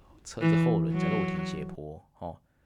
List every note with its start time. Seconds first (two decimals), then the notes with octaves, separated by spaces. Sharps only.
0.41 E3
0.93 F#3